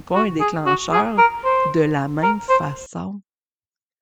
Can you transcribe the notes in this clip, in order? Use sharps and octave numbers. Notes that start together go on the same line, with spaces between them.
F#4
G#4
F#4
G#4
A#4
C5
A#4
C5